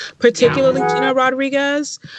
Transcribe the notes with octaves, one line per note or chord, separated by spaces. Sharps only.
F#2 B2 D#3
E3 F#3
G#4 B4 F#5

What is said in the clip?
particularly yeah. Gina Rodriguez.